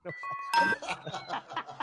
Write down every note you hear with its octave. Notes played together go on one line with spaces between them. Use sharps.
B6
C#6
C#6
A#5 G6